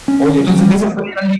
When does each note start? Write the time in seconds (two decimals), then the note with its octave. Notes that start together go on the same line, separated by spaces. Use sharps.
0.08 C#4
0.49 F#3
0.58 G3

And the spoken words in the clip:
Oye, entonces, ¿de esa manera